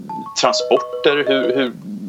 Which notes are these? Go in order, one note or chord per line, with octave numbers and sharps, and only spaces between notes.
A5
C#6
D#5
B4
C#6
B4
C#6
D#5
B4